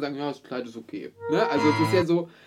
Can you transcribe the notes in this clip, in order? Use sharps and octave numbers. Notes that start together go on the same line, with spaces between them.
A#4
A2 B5 C7